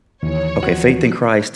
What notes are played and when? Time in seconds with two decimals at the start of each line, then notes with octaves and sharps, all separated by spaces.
0.23 D#2 E3 C#5
0.63 F3 F#4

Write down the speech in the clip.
Okay, faith in Christ